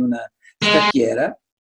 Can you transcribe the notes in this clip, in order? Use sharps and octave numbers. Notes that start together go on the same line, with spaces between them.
G#3